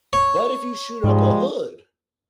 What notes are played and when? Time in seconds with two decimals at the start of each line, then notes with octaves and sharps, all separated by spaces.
0.13 C#5
1.04 G#2 F3 G3 G#3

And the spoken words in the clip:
But if you shoot up a hood,